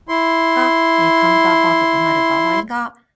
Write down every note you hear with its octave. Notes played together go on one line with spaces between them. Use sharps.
E4 C6